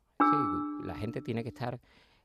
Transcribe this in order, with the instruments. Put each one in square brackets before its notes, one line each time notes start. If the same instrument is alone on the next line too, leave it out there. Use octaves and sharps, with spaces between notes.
[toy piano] D4 G#4 E6